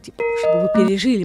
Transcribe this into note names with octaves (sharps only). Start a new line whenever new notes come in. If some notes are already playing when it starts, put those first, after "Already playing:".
A#4
D#5
A3